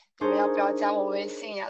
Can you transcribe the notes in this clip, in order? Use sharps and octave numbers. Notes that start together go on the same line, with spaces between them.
D4 D#4 G#4 A#4 C5 C#5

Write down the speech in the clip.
你们要不要加我微信呀？